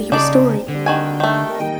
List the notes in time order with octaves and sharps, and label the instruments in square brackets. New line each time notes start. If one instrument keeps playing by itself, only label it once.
[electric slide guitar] C#3 [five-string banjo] D4 D#4 D5
[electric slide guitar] D3
[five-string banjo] D#3 F#4 G#5
D#3 A3